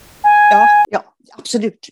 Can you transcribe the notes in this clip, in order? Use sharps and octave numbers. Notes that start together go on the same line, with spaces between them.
G#5